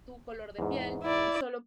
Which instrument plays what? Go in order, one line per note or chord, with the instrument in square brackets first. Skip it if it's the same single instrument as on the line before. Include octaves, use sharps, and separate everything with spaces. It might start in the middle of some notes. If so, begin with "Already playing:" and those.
[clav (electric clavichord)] E2 G#2
[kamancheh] E4 D5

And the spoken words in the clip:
tu color de piel, solo